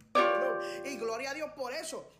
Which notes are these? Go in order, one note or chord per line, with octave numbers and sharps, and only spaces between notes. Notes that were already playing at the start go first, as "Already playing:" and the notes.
F4 G4 C#5 D5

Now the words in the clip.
Perdón. Y gloria a Dios por eso.